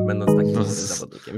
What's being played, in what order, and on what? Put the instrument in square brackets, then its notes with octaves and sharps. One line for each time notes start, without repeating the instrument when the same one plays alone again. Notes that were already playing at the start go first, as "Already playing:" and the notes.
Already playing: [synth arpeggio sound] G#2 F#3 F#4 D#5
D#3 G#3 D#4 G#4 B4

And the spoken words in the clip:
będąc takim no, młodym zawodnikiem.